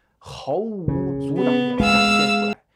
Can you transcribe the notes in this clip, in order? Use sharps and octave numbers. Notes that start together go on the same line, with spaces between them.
C#3
B3
G#3 F5 E6